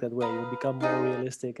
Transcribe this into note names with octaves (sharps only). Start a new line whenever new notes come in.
B4 F5 A#5 D#6
D#4 G#4 D5 F5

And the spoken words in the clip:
that way. You'll become more realistic